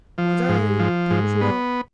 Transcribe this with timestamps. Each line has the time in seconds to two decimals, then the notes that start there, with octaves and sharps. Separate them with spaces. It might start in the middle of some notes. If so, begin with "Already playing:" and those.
0.18 F3
0.49 G#2
0.79 F3
1.10 G#2
1.41 B3